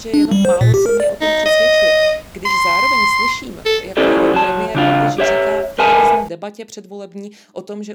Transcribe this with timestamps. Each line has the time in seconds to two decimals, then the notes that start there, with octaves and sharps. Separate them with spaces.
0.14 D4
0.31 G3
0.45 C5
0.61 A#2
0.74 G4
0.86 A#4
1.00 D5
1.21 D#4
1.45 D#5
2.45 C6
3.66 A4
3.97 C#4 E4 G4 A4 C5 D5
4.34 F#3 A5
4.75 C#3 D4 F4
5.18 G4 C#5 E5
5.79 A#4 B4 E5 G#5 A5